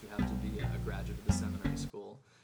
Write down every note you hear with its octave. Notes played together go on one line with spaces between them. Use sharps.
B1 E2 G3 B3
A#1 A#2 C#3
F2 G3 A3 B3
F#1 D3 A#3 C#4